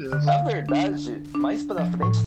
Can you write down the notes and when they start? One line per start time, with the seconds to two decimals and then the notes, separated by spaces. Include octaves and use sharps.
0.13 D3
0.27 F5
0.69 D4
1.35 D4
1.78 F3
2.03 A2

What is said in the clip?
Deus. Na verdade, mais pra frente